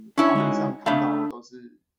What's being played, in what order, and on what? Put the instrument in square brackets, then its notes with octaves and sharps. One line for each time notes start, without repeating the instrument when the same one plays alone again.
[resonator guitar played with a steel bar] C#4 E4 C#5 [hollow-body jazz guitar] D4
[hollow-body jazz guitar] G#3 D#4 F#4
[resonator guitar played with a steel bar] C#3 A3 [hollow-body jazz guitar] D4 E5 F5